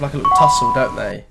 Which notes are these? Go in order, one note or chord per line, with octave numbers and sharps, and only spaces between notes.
C#6
F#5
B5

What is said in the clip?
like a little tussle, don't they?